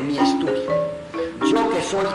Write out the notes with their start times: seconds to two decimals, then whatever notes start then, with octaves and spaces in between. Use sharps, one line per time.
0.18 C#4 D4 F4 G5 B5
0.47 G#4 C5
0.68 E3 D5
1.14 E4 B4
1.41 C#4 D#4 G4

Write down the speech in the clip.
mi estudio. Yo que soy